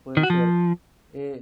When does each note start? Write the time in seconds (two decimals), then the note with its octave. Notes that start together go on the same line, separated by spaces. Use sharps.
0.17 D#3
0.23 F#4
0.30 F3